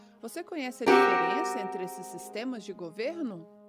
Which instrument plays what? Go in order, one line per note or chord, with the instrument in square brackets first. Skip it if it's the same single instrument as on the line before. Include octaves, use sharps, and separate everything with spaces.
[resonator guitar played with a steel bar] C4 F#4 G4 A#4